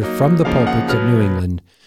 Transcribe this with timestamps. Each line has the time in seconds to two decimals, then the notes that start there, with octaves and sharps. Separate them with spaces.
0.01 F#3 A#3 D#4
0.45 C#3 F3 A#3 D#4 F5
0.67 F#5
0.88 B2 F#3 B3 F6